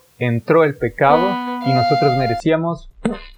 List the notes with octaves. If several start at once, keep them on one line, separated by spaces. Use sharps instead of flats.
B3
F5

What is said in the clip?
entró el pecado y nosotros merecíamos